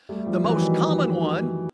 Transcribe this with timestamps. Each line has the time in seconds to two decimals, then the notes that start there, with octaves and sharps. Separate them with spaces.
0.09 G3 A3
0.26 F3 G3
0.44 E3 F#3
0.61 D#3